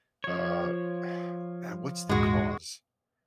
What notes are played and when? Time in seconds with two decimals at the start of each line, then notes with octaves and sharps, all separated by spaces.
0.24 F3 C#5
2.09 D#1 G#2 G#3 F#4